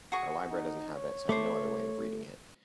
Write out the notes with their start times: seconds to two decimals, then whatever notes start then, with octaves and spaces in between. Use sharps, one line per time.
0.12 F#4 G#4 C#6
0.50 D#4
0.96 C#5
1.29 A3 C5 C#6 D6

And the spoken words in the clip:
our library doesn't have it, so I had no other way of reading it.